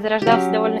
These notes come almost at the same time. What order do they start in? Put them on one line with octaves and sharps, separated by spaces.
G4 F#3 C#4